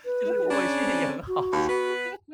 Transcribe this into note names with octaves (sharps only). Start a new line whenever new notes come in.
B4
C#3 C#4 D4
C4
F#4
D#2
B3 B4